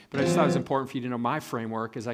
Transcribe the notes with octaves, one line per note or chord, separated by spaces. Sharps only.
E3 F#3 B3 C4 F4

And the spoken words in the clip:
But I just thought it was important for you to know my framework as I